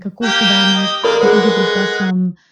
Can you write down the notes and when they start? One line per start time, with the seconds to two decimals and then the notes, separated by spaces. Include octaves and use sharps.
0.23 A#3 G4 G5
0.77 D#5
1.04 G#3 A#3 A4 A#4 D5 B5
1.21 G#3 G#4 B4 F#5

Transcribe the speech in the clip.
kako si danes, kako si prišla sem,